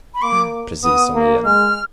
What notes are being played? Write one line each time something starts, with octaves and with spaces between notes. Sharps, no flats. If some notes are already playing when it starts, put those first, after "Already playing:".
B5
A#3 D6
B3 D#6
A#3
G#3 F6